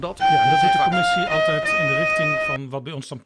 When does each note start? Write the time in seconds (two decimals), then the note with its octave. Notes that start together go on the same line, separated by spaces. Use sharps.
0.21 G5
0.93 F5
1.29 D#5
1.65 D#5